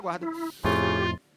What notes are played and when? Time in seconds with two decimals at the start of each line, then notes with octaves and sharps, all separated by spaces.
0.22 E4
0.64 F2 A2 C#3 F4 G4